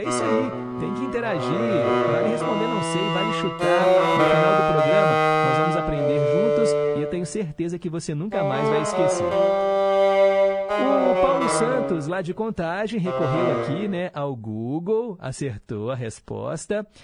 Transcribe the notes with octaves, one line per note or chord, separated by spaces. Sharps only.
B2
A2
B2
C3
B2
A#2
A#2
B2
A#2
D#3
E3
F3
F#3
E3
D#3
D#3
D3
G3
A3
G#3
F#3
F3
G3
G#3
G3
F#3
F#3
E3
E3
D#3
C#3
C3
C3
B2
A#2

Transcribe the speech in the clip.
É isso aí. Tem que interagir. Vale responder não sei, vale chutar. No final do programa, nós vamos aprender juntos e eu tenho certeza que você nunca mais vai esquecer. O Paulo Santos, lá de Contagem, recorreu aqui né, ao Google, acertou a resposta